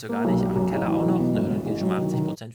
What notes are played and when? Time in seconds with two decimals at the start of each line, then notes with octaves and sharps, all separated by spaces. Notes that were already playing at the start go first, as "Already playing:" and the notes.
0.09 A#3
0.25 B1
0.40 G3
0.56 F#2
0.72 A1
0.88 E3
1.04 B1
1.19 B2
1.34 G1
1.50 G1
1.66 A1
1.81 F#3
1.98 D#3
2.14 D#3